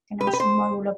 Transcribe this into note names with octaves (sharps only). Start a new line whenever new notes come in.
B4
G4
B4
C5